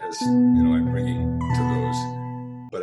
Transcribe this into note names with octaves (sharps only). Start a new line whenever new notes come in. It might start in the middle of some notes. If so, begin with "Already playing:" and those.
Already playing: A5
B2 B3
E2
B2 B3
E2
B5
B2 B3 A5